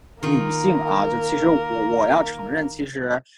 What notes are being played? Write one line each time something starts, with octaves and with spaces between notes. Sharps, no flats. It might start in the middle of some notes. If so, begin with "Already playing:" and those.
D#3 A#3 F4 A#4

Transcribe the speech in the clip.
女性啊，就其实我我要承认，其实